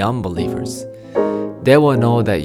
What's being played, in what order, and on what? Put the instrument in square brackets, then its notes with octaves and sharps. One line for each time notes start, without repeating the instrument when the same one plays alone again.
[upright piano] A#2 G#3 C4 F#4
G#3 D#4 A#4 C#5
A#2 G#3 D#4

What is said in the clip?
unbelievers, They will know that